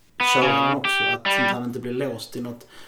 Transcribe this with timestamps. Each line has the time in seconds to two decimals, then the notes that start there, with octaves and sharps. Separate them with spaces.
0.21 B3
0.43 C#3
0.85 G4
1.26 G3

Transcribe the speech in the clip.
köra den också. Att han inte blir låst i något